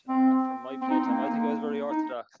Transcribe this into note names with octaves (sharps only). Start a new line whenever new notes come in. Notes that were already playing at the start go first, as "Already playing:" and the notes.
C4
C4
D#4
C4
A#3
D#4